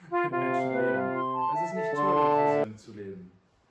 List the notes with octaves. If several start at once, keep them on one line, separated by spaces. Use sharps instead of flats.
F4
C3 F4
F5
B4
F4
C6
A5
E5
A4
D3 C6
A5
E5